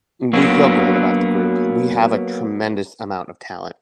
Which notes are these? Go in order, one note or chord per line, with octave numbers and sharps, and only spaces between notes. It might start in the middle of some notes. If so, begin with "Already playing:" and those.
F#3 A#3 B3 D4 F#4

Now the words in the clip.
We feel great about the group. We have a tremendous amount of talent.